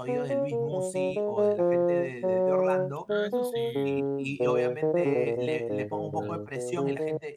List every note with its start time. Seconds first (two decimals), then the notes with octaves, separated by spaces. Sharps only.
0.08 B3
0.30 C#4
0.51 A#3
0.72 F#3
0.95 F#3
1.16 G#3
1.37 G#3
1.58 F3
2.23 F#3
3.10 G#3
3.32 B3
3.53 A#3
3.75 C#3
4.40 B2
4.82 D#3
4.94 F3
5.05 C#3
5.15 B2
5.26 A#2
5.37 B2
5.47 D#3
5.59 A#2
5.69 G#2
5.91 G#2
6.12 G#2
6.55 B2
6.77 C#3
6.99 D#3